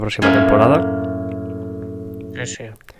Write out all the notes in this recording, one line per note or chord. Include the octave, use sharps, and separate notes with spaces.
F#2 A2 A#3 E5 G#5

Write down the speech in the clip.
próxima temporada. Sí.